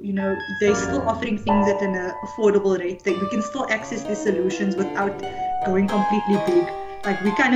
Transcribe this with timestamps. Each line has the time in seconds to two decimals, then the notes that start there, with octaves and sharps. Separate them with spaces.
0.17 A5 G#6
0.40 G#6
0.67 A1 F#2 G3 A#3 D5 F6
0.83 F2
1.47 D5 A5 B5
3.08 D5
3.81 C#3
4.05 D#4
4.27 E3
4.50 F4
4.78 D3
5.02 G3
5.23 F#5
5.61 D#3
5.88 G#4 A#4 C5 G#5
6.33 E4 D#5 C#6
6.47 G4
7.03 C#5 F5 F#5 D#6
7.25 A5 C6